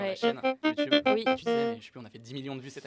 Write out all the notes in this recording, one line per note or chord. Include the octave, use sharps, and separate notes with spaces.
A#3
C4
D#4
D4
D4
C4
C4
A#3